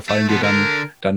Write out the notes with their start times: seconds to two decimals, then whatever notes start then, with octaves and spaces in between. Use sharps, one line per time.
0.09 A3
0.29 B2 F3 B3
0.43 D3 A#4